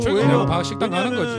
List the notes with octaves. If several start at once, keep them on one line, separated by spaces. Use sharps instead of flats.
C#3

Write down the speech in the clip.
최근 오히려 내고 밥 식당 가는 거지.